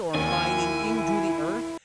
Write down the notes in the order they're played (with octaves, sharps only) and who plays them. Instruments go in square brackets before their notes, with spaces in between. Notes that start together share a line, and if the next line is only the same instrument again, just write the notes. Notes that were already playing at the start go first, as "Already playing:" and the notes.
[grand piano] D#2 [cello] E4 [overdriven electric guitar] G#5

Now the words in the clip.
or mining into the earth